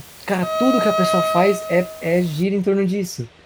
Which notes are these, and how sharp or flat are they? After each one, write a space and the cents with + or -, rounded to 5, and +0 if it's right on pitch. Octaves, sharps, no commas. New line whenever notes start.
D#5 +35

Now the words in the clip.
cara, tudo que a pessoa faz é, é gira em torno disso.